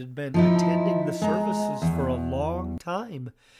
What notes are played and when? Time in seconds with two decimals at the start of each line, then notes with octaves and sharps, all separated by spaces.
0.34 F3 D#4 E4
1.22 G#3 A#5
1.82 E2